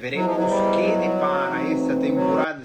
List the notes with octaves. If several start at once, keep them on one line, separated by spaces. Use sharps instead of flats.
F#3 B3 E4 G#4 C5 D#5
F3
F#3
G3
F#3
E3 A3 C4 D#4
F#3